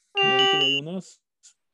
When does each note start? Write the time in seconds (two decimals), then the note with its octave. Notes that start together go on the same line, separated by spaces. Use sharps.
0.17 G4 F7
0.39 F#7
0.61 F#7